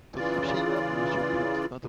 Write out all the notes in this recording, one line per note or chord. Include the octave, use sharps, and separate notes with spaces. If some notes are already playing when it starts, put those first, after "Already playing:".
C#3 E3 F4 D5